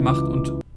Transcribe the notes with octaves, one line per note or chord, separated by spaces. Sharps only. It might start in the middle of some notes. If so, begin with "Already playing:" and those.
Already playing: C#2 C#3 E3
D6